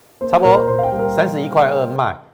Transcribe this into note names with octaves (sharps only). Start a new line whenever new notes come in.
A#3 C5
A#2 A#4
C5
A#2 C5
F5
G5
G3
A#4